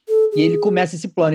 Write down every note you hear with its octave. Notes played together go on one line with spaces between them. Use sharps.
A4
G#4